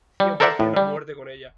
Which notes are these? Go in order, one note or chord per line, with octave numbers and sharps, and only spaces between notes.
G3
A4 A#4 C5 D5 E5 F#5
A2
G3